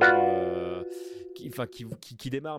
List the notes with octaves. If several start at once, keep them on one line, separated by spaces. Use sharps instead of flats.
F4 F#4 B4 D5